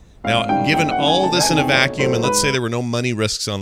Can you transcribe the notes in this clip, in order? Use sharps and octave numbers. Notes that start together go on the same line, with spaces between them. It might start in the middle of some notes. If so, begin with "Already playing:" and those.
G#1 F5
F#2 D#3 G3 G5
F#1 G5
F#5
F#2 D#3
G#5
F1 A5
G#5
E2 C3 D#3
G5
B1 C#5
A2 F#3 A3 C5
G#2 B4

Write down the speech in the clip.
Now, Mm-hmm. given all this in a vacuum, and let's say there were no money risks on